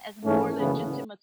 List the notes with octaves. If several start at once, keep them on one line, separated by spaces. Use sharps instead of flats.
G#2 E3 A3 C#4
F#1 E2 C#3 E3 B3